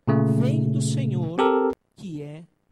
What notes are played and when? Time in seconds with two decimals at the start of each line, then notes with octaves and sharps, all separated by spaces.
0.08 A#2 C#3 A3
1.38 C4 G4 A4 A#4